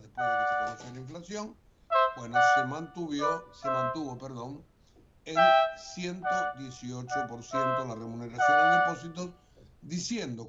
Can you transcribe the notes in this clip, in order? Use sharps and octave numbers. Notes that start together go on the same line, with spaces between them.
D5 F#5
C5 E5
D5 F#5
B4 D5
C5 E5
E5 G5
D5 F#5
D5 F#5
C5 E5
D5 F#5